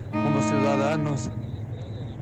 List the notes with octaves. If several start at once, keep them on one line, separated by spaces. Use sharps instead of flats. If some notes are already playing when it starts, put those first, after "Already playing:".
A2 D#4